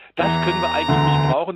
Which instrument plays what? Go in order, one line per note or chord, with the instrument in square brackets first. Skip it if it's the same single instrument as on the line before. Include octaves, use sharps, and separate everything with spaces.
[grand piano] E2 E3 [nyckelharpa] A#5
[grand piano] D2 D3